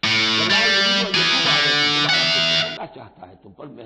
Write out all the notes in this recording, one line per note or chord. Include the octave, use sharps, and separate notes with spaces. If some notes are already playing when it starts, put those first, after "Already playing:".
A2
G3
E3 G#4
D3
E5 F#5